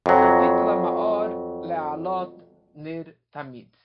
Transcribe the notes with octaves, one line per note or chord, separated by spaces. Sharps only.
F2 F#3